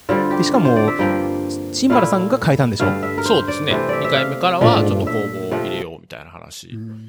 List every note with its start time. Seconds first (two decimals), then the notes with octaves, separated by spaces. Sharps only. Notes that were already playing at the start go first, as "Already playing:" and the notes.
0.09 D3 G3 C4 F4
0.31 G4
0.54 F4
0.65 C5
0.76 D5
0.88 E5
0.99 G2 F3 A#3 G5
1.90 A#2 A3 E4 F5
2.80 G2 D3 A3 F5
3.03 E5
3.18 A#4
3.26 C5
3.48 D5
3.71 C3 E3 A3 C5
3.89 D5 E5
4.05 E5
4.16 F5
4.61 A#2 F3 A3 D4
5.07 E5
5.51 C3 F3 A3